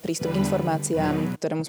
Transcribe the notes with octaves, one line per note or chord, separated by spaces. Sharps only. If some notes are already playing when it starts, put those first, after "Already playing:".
E2 D3 G3 B4
E2 B2 F#3 B4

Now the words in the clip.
prístup k informáciám, ktorému